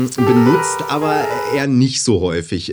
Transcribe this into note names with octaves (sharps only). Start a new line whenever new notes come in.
G4
A4
A#4
B4
A#4
G#4
A4
A#4
B4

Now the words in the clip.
benutzt aber eher nicht so häufig.